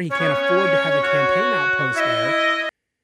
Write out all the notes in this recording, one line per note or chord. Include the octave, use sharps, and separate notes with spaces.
C#4 C#5
B3
C#4
C#4
C#4
F#4
E4 D#5 E5
E4